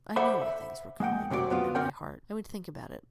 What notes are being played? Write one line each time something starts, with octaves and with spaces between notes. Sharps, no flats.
A4 C5 D5 E5 F#5 B5
E5
G#3 A#3 F#5 G5
F#2 C3 F#3 G4 D5
F#2 B3 F4
C4 C#4 A#4 D5 F#5 G5